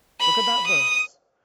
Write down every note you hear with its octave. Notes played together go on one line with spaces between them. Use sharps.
B5
D#6